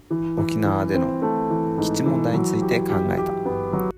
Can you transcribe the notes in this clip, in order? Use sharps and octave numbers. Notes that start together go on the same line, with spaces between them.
E3
E3
E3
C4
A3
E3
G#2
E3
F#3
G4
G4
G4
B3
F#3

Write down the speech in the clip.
沖縄での基地問題について考えた